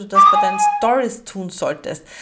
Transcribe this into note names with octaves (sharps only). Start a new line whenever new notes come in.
D6
D#6
G#5